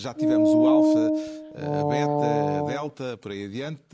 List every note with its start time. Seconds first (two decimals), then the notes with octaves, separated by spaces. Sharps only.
0.18 D#4
1.57 D3